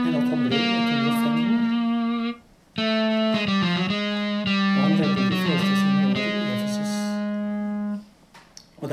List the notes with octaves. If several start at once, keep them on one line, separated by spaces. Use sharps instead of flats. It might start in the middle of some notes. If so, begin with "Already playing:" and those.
Already playing: B3
A#3
A3
G#3
G3
F3
F#3
G#3
G3
G3
G3
F#3
F3
G3
G#3